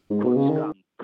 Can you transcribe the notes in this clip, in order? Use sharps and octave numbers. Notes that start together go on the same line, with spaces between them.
G#2
B2
C#3
D#3